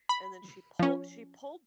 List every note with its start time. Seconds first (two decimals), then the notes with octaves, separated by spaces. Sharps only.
0.09 B5
0.79 F3 C#4